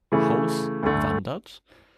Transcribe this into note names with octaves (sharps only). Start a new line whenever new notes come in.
C#3 E3 A3 E4
D2 D3 A3